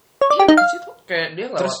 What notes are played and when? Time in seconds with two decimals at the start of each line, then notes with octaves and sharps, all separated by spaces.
0.21 C#5
0.30 D5
0.39 G4
0.48 D#4
0.57 F5